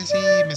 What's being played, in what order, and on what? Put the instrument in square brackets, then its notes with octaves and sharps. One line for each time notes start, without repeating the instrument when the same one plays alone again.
[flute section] D5